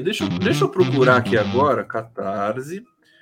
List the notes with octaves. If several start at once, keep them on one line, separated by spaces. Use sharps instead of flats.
G2
F2
G2
D3
C3
C3
D3
A2
G2
A2
G2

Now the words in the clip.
Deixa eu, deixa eu procurar aqui agora. Catarse